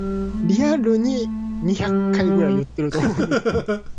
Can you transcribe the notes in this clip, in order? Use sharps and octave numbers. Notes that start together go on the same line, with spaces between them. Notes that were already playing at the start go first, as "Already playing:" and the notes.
Already playing: G3
A3
A3
G3
G3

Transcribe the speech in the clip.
リアルに 200回ぐらい言ってると思うんです